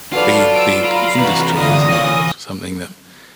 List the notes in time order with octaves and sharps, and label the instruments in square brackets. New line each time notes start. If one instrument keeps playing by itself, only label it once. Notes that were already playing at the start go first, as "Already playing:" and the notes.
[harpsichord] F#3 D5 [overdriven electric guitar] F4 [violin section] A4 B4 F6
[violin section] E6 D7
[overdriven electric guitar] F4 [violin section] F5 A#5 B5
[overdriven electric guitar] C3 E3 [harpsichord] F#4 B4
[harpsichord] D3 A3 F4 [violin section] D#6 A#6
[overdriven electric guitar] E3 [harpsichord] A#3 C#4 A#4